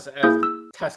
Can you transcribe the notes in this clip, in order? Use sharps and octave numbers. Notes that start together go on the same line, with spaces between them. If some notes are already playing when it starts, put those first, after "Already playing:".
A#3 E4 G#4 G6
E6